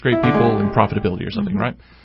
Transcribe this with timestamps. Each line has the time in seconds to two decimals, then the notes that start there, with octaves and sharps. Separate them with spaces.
0.12 E4
0.23 D3
0.34 G#3
0.45 G4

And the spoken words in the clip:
great people, and profitability or something, right?